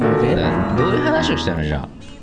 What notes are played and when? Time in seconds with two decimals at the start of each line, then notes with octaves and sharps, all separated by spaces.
0.01 A#2 D3 D#3 F#4 A4 A#4
0.42 A#1 E2 A#2
0.76 B2 D6 A#6
1.16 E2